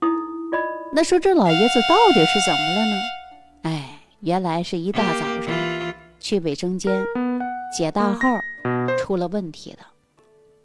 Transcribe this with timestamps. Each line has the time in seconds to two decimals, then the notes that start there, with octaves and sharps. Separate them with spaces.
0.02 D#4 E4 D#6
0.52 F4 D5 D#5 B5
1.47 F5 F#5
4.92 A#3 G4
5.45 E3 F4
6.87 A#4
7.15 B3
7.40 F#5
8.00 A#3
8.21 A#6
8.65 B2
8.88 C5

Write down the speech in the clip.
那说这老爷子到底是怎么了呢？哎，原来是一大早上去卫生间解大号出了问题的。